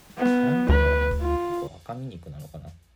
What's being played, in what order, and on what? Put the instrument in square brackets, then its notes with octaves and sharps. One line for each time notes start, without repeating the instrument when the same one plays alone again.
[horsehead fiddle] B3
[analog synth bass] D2 [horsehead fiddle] B4
[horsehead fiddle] F4